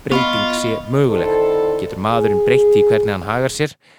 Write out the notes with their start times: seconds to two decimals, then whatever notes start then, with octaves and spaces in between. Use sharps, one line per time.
0.12 B3 F4 D#5 B5 C#6
1.08 D3 D#3 C4 E4 A4
2.10 G#4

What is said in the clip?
breyting sé möguleg. Getur maðurinn breytti í hvernig hann hagar sér